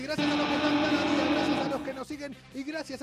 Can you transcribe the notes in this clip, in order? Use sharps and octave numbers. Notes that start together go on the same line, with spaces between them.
E2 D4